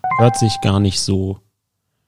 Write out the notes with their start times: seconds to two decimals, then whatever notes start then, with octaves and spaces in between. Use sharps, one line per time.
0.04 F#5
0.11 C6
0.19 G5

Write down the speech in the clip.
hört sich gar nicht so